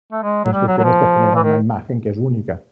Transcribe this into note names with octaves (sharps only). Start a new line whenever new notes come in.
A3
G#3
F#3
G3
F#3
F#3
F3
E3
D#3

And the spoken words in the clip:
instrucciones te genera una imagen que es única.